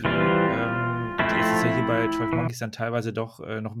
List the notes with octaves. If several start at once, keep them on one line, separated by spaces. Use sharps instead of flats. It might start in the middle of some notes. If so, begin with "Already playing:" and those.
E3 G3 C4 F4
F3 A3 C4 E4
E3